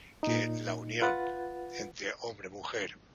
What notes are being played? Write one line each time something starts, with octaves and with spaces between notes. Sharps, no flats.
A#2 D#4
F4 B4 F#5 A6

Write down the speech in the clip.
que la unión entre hombre y mujer